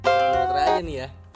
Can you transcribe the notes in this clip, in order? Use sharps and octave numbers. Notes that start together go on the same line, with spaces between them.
G4 C5 F5
C4
F#4
D#4 G#4 G5